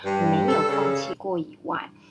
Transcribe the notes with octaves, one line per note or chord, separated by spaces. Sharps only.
G2
A4
C#3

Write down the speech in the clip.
没有放弃过以外，